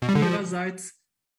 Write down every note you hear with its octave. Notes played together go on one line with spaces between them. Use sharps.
B2
G3
D3
F3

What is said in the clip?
ihrerseits